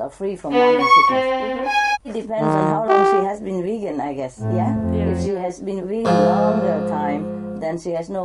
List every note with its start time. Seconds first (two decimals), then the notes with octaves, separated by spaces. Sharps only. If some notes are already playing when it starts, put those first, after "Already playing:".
0.51 B3
0.82 C#6
1.12 C4
1.66 G#5
2.39 D#3
2.89 G4
4.39 A2 A3
4.80 F2
6.05 G#2 F3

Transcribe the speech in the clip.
are free from morning sickness. hmm It depends on how long she has been vegan, I guess. Yeah. Yeah, if she yeah. has been vegan longer time, then she has no